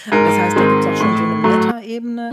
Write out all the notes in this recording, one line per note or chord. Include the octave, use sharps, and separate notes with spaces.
G#2 A#4
D#3 G#3 C4
A2
F#3 A3